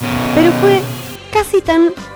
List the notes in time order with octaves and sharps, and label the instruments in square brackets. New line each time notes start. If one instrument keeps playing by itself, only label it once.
[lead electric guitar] B2 C#4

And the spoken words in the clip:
Pero fue casi tan